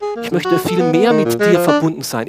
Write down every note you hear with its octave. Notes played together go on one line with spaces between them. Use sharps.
G#4
A#3
D3
F#4
A4
B3
B3
D#3
A#2
G#3
F3
D4